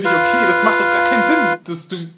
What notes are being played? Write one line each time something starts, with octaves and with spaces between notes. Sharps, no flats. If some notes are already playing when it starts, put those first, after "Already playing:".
F4 B4 F5